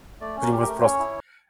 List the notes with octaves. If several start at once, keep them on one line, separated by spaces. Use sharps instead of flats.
A3 D5
C#4
A#4
G4
A#4
A3
C#4 C#5
E4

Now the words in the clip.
czyli mówiąc wprost,